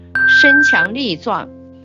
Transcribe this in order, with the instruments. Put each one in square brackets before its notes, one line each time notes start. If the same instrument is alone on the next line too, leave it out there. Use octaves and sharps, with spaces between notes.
[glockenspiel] G6